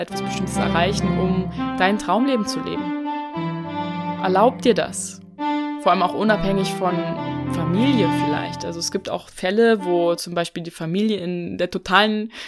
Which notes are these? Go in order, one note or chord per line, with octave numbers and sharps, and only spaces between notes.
D2 C3 E3 G3 G4
G3 G4
F3 F4
C4
D4
C4
C4
D4
D4
E3 E4
G2 F3 D4
D4
D4
E3 E4
G3 G4
E3 E4
F2 C3 F3 D4
C4
D4
D4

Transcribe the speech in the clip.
etwas Bestimmtes erreichen, um dein Traumleben zu leben. Erlaub dir das. Vor allem auch unabhängig von Familie vielleicht. Also es gibt auch Fälle, wo zum Beispiel die Familie in der totalen,